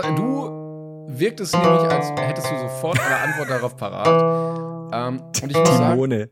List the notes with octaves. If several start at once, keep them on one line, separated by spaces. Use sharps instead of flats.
D#3
F3
E3
D3
C3
C3
E3
E3
F3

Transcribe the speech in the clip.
Du wirktest nämlich, als hättest du sofort eine Antwort darauf parat. Ähm, und ich muss Timone.